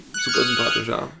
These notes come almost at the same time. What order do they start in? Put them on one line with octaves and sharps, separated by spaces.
F#6 C#7 G#6 F6 D#6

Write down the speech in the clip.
super sympathisch, ja.